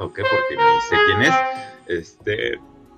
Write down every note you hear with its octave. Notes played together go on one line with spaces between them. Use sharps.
C5
A#4
G#4
C4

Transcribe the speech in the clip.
¿O qué? Porque ni sé quién es. Este.